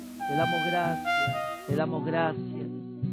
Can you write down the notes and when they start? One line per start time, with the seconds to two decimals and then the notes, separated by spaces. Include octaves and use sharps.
0.22 G5
1.06 F5
1.34 D#5